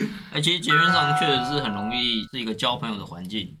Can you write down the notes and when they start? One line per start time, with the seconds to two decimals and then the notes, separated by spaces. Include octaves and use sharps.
0.70 E6 F#6
0.86 E3 F#3 B3